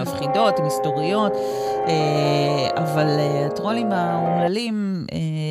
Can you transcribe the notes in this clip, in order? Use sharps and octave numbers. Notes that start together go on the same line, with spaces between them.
C3 C#4
C4
G#3
G#3 C5
C3
C3
G#3
C3 C#5
G5
F3
F5
A#2 D#5
D#5
F3
F3 C#5
F5
A#2
G5
G#3 G#5
A#2
A#2
A#2
F5
G3 G5
F5
C3
D#5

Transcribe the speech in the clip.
מפחידות, הן מסתוריות, אבל הטרולים האומללים